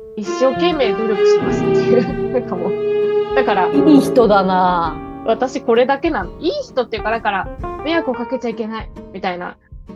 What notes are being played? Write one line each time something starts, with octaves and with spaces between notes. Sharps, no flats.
F4
G4
G#4
C3 E3 G3 A#3 G4
G#4
E3 G3 C#4 G4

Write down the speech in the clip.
一生懸命努力しますっていう。なんかもう。だから、いい人だな私これだけなの。いい人っていうか、だから、迷惑をかけちゃいけない、みたいな。